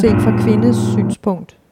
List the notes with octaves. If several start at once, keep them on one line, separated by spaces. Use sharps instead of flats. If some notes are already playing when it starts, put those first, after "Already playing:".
G2 A#2